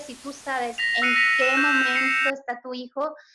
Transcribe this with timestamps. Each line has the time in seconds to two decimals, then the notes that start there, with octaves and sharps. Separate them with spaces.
0.78 A#6 B6 F7
1.02 E6 F#6 C7 C#7 D#7
1.16 A#6 B6 F7
1.41 E6 E7
1.57 G6
1.94 C7 C#7 F7